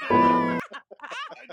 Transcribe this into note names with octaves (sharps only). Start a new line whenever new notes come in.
A2 F3 G#3 B3 B5